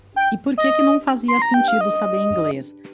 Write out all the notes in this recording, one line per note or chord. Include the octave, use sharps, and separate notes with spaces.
G5
D#5
C6
A#5
G5
F5
D#5